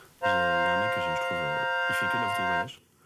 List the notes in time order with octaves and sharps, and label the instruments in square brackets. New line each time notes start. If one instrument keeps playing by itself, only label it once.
[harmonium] C5 F5 A#5